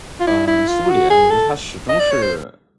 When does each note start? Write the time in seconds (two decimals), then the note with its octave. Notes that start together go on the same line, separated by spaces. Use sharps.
0.20 F4
0.27 E4
0.48 E4
0.68 F4
0.90 F#4
1.10 G#4
1.30 A4
1.89 D#5
1.99 D5
2.11 C#5
2.22 C5